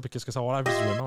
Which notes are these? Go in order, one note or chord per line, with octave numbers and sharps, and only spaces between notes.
F4 G4 D#5 E5 C6 G#6